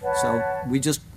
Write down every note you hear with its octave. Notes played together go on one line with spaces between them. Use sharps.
B4 C#5 F#5 A5